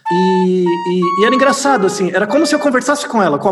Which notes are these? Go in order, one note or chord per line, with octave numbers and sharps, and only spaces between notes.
A5
A#5
C#6
G#4
D5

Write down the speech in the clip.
E, e, e, era engraçado, assim, era como se eu conversasse com ela, com a